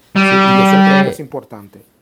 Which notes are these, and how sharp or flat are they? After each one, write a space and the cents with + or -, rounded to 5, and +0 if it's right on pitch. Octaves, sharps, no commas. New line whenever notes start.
G3 -20